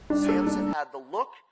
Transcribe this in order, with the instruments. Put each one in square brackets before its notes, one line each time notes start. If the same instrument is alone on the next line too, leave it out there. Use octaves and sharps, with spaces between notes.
[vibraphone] G3 [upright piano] D4
[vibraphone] A#3 [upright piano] A4
[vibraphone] A#3
[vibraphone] A3 [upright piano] D4